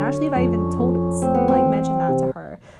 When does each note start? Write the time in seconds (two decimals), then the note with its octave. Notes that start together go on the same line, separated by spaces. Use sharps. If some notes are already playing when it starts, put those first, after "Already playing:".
Already playing: D3 F#3 C#4
0.36 F2
0.79 F2
1.22 A3 C4
1.35 B3
1.48 C4
1.65 E3
2.08 C3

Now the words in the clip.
Ash Levi even told, like, mentioned that to her.